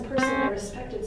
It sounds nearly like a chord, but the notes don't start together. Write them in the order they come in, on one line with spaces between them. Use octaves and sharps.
C4 C5 C#4